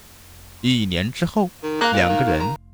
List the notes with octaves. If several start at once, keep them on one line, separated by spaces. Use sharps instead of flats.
D#3
A#3 F5 F#6
A#2
D#3
D#3
A#5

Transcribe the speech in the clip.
一年之后，两个人